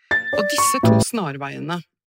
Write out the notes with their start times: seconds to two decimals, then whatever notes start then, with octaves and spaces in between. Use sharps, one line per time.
0.11 A6
0.33 D5
0.58 C#6
0.83 A1